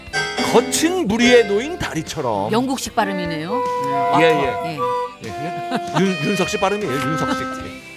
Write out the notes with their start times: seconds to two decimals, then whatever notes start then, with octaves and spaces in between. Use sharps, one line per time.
0.13 G#4 A#4 C5 E5 F#5 G5
0.37 G#3 B3 C4 D4 D#4 D#5
1.21 F4 G#4 C5
2.99 D4
3.49 B4
3.92 F5
4.77 B4 D6
5.28 F4
6.04 D#5
6.86 C4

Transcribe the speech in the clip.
거친 물 위에 놓인 다리처럼. 영국식 발음이네요. 네. 예, 예. 예. 예, 윤, 윤석씨 발음이에요. 윤석씨. 예.